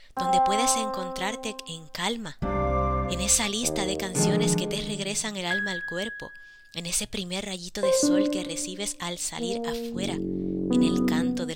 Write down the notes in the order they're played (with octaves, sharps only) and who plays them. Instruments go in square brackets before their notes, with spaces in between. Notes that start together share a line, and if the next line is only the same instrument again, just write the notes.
[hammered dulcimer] C4
[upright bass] C2 [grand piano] C3 D4 [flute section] C5 F5 D6
[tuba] D#2
[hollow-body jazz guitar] D3 D#3 F3 [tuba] G#3
[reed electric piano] G#6
C5
D4
[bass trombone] A#3
F#1
[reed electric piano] B3